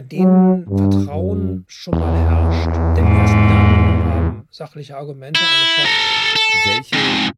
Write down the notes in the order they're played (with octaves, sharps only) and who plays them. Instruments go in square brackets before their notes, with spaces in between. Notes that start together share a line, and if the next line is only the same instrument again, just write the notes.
[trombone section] F#3
G2
F#2
[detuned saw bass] E2
[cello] G#2
[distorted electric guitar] E4
A4 A#5
A4
F2 G#2